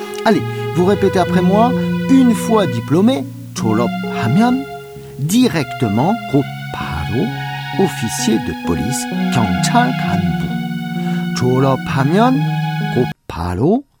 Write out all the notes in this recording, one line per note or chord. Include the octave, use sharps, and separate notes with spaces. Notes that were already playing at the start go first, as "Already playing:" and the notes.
Already playing: G#3 F#4 G#4
A#2
F#2 B4
F3
F3
B3
A#2
C#4
F#3 F5
G#4
C#2
C#2
B2 F5
G#3
C#3 F#5
C#2 G#5
C#3 A#5
C#3
B3 G#5
B3 F#5
F#3 F5
D#3
F3 F#5
A#3
F3
D#4
D#3 G#5
D#3 F#5
G#3 F#5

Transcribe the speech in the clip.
Allez, vous répétez après moi, une fois diplômé, 졸업하면, directement, 곧바로, officier de police, 경찰 간부. 졸업하면 곧바로